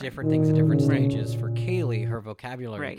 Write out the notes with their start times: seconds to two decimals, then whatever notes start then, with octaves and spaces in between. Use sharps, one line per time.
0.23 A#2 D#3
0.53 A#2
0.67 C#3
0.83 B2
1.13 A#2